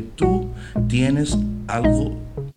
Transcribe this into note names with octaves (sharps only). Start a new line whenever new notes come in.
A#1 A#2 G#3 F#4 F#5
A#1 A#2 G#3
A#1 A#2 G#3
F5
A#1 A#2 G#3 D#4 D#5
C#3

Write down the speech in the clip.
tú tienes algo